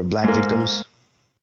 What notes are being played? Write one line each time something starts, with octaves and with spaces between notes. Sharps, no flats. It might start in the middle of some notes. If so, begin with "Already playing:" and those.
G#2 A#3